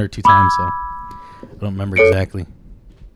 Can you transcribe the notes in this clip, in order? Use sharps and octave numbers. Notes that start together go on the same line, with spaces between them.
B5 D6 E6 G#6
A4 C#5 C#7 D7